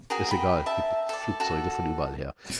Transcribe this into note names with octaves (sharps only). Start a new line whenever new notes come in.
F#4 G#4 A#4
G5 B5
E5 A5
A4 D5
F#4 A4